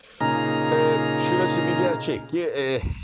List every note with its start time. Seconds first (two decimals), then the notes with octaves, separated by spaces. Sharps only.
0.21 A#2 C#3 D#4 G#4 A#5 F6